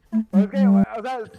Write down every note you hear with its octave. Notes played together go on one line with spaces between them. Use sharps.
A3
G3
G3